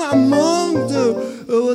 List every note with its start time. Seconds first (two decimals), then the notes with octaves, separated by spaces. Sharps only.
0.11 A#2 E5
0.32 G3 D5
0.54 G3
0.75 A#2 C5
0.95 G3 A#4
1.09 D5
1.16 A#3 C5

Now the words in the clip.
among the, uh,